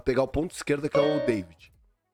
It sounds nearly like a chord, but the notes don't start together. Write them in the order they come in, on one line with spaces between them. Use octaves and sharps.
C#5 D4 D#4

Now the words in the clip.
pegar o ponto esquerdo que é o David.